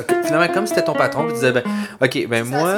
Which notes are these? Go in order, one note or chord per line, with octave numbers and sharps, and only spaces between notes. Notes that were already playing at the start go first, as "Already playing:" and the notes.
F4
E4
F4
E4
C#4
A#3
G#3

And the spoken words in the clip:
que- finalement, comme c'était ton patron, puis tu disais, ben, OK, ben moi.